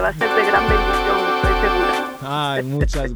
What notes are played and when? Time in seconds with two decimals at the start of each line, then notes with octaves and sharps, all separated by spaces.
0.21 C4 D4 F#4 A4 D5 G5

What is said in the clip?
va a ser de gran bendición, estoy segura. Ay, muchas